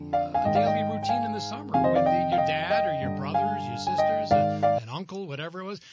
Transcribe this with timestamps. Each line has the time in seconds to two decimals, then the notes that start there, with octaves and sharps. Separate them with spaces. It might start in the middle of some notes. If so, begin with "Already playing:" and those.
Already playing: F2 D3
0.13 D5 F5
0.34 F5 G#5
0.45 G#2 D#3 D#5 G5
0.55 D5 F5
0.66 D#5 G5
1.03 G5
1.09 F5 G#5
1.74 F2 C3 D#3 F5 G#5
1.84 C5 D#5
1.95 D5 F5
2.06 D#5 G5
2.32 F5
2.37 D#5 G5
2.70 D#5 G5
3.02 G2 D3
3.34 F5 G#5
3.87 G#5
3.98 D#5 G5
4.31 G#2 D#3 D5 F5
4.63 D5 F5